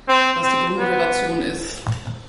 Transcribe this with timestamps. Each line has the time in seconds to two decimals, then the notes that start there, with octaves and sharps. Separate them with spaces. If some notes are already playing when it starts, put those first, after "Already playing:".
0.08 C4
0.43 C4
0.78 B3